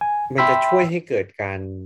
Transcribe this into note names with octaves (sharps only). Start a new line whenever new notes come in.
G#5
E5 G5 B5 C6 E6 B6